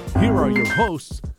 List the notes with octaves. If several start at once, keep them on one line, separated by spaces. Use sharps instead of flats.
G#1
G#3
C7
G6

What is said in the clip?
here are your hosts,